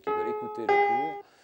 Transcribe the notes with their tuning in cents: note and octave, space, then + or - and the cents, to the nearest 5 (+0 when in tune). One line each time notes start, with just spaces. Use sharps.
G#4 +40
G#4 -40